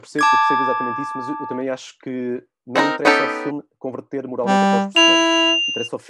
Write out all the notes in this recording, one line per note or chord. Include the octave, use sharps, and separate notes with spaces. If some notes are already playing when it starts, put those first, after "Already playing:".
A5 D6 G#6
C4 D#4 E4 A#4
B3 C#4 D#4 G4 A4
G3
E4 F7